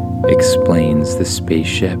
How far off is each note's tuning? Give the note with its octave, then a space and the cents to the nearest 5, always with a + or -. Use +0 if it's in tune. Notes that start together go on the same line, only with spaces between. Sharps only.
C5 -40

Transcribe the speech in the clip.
explains the spaceship.